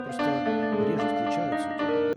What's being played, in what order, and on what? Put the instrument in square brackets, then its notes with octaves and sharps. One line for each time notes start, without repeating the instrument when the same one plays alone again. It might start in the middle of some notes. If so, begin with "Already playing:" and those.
Already playing: [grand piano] B3 [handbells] C5
[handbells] F5
[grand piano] D4
[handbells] F5
[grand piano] A3 [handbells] D5
[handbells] D5
[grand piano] G#3
[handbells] A4
[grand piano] D4 [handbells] F5
[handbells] F5
[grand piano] D4
[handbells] F5
[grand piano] D#4 [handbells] D#5
[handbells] D#5
[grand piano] D4
[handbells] A#4